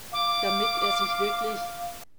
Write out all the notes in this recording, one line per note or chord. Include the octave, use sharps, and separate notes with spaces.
F5 D6